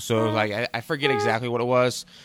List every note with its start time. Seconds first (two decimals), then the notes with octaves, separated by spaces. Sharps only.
0.16 D#4
1.04 G#4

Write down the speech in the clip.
So like I, I forget exactly what it was.